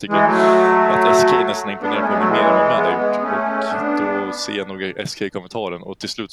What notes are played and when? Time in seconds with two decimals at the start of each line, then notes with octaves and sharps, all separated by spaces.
0.09 E3 G#3
0.25 F#3 A3
1.82 B3 D4
1.93 A3 C#4
2.05 G#3 B3
2.16 F#3 A3
2.28 E3 G#3
2.76 G#3 B3
2.98 G#3 B3
3.22 A3 C#4
3.70 B3 D4